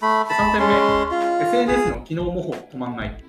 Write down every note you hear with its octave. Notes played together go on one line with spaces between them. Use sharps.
A3 B5
A5 B5
G#3 C#4 C6
F4
G#4